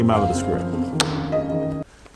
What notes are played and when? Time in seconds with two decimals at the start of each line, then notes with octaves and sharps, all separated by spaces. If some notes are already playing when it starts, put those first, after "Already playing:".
Already playing: F#2 F3 C4
0.13 F#1 F5
0.33 C4
0.53 F3
0.73 F2
0.93 D#3
1.13 C#4
1.32 C#4 D#5
1.52 D#3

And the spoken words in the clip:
him out of the script.